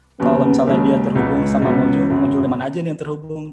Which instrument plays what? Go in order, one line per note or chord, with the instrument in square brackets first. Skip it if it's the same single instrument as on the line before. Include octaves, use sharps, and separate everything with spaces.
[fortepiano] D#2 C#3 F#3 [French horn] B3
[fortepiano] D#2 C#3 F#3 [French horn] G#3
[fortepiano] C#2 B2 F#3 B3
[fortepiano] C#2 B2 F#3 B3 [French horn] C#4
[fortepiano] G#1 F#2 C#3